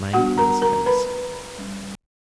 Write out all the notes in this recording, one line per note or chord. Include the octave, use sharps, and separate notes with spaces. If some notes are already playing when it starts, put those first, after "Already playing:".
G3 B3 D4 F#4 F#5
A#4 A#5
A#4 A#5
B4 B5
G3 C#4